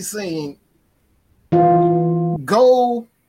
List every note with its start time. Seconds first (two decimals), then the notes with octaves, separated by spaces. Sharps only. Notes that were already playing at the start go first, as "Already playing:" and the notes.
1.52 E3 F4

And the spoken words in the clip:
seen go